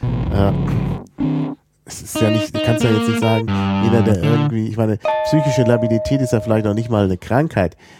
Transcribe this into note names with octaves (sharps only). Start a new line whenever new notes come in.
A1 B2
B1 E2
G1 G2 C#3 F3
D#3 C4 D4
D#4
D#4
A#3
A#4
G2
D3
D#5 A5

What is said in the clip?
äh, es ist ja nicht, du kannst ja jetzt nicht sagen, jeder, der irgendwie, ich meine, psychische Labilität ist ja vielleicht auch nicht mal eine Krankheit.